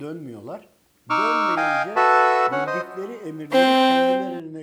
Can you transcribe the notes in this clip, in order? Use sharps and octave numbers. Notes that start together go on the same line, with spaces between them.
D#4 C#6 D6 E6 F6
D#5 F5 G5 G#5
F#4 A4 B4 E5 A5
C#4 F#5
C5 D#5
C4 C5